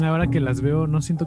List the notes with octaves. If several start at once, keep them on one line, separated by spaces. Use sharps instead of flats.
D#1 B2 B3 C#4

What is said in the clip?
ahora que las veo, no siento